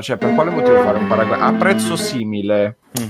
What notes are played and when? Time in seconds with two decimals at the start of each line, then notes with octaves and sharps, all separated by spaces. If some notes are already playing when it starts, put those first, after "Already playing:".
0.21 G#3 A#3
0.36 G#3
0.51 G#3 B3
0.65 E2
0.80 G3
0.96 G2
1.10 G2
1.25 C4
1.39 F3 A3
1.54 A2
1.69 A2
1.84 F3
1.99 G#3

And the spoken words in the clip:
Cioè, per quale motivo fare un paragone? A prezzo simile, Mhm.